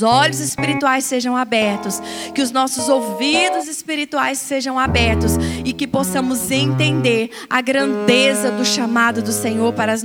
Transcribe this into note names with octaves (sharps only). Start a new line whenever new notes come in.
C3
C3 C#4
E2 G#3 E4 A4 F5
A#4 D#5 E5
E4 F#4 A4 C5 D5 F5
E2
F#3
C3
G#3
G#2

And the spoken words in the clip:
olhos espirituais sejam abertos, que os nossos ouvidos espirituais sejam abertos e que possamos entender a grandeza do chamado do Senhor para as